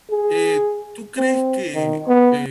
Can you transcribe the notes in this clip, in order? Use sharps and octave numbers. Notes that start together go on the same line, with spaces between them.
G#4
C4
D#3
B3